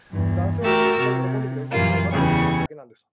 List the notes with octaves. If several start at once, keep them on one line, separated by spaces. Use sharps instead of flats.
E2 G2
A3 F#4 G4 A#4 E6 A6
C3
F#2 A#2 E3 G3 A#3 F4
E2 C#3 E3 G3 C#6